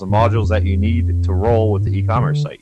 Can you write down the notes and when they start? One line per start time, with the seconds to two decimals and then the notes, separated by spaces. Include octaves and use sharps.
0.10 G#2
0.20 G2
0.30 G#2
0.38 G2
0.44 F2
1.47 F2
1.51 G2
1.81 G#2
1.87 G2
2.16 C3
2.22 D3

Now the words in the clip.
the modules that you need to roll with the e-commerce site.